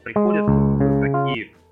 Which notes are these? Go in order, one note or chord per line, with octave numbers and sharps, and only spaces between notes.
G#3
C#2
C#3
F4